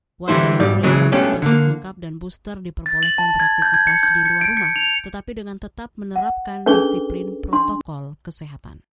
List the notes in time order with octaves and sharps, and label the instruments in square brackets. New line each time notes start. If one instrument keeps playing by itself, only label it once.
[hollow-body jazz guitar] D3 E3 G3 E4 C5
B1 G#2 G3 D5
C#3 E3 F#3 G#3
B1 A3 B3 C#4 D4 G4
D3 A#3
[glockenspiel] A6
F#7
A5
G#6
G6
G#6
C#7
G6
C#7
D7
C#7
F7
[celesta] F#5
[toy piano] C#4 D4 G#4 [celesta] A4 B4 G7
[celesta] D4 [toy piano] C6